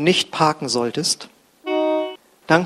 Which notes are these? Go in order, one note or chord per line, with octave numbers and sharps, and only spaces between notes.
D#4 F#4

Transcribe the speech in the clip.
nicht parken solltest? Dann